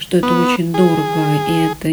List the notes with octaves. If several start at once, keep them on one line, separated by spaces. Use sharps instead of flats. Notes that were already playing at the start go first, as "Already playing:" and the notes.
B3
G#4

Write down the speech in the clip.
что это очень дорого и это